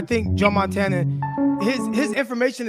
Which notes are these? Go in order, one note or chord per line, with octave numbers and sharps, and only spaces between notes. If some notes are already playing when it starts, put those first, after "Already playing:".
F2
F#2
F#3
C#3
A5
C#4
C#6
A3
G#4